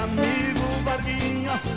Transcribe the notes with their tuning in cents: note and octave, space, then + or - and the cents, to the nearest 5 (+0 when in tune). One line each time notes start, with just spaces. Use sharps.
D4 -30